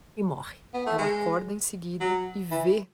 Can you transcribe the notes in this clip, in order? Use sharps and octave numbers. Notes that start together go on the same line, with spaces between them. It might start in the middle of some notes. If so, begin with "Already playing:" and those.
B3
A3
G#3
F#3
E3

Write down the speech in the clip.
e morre. Ela acorda em seguida e vê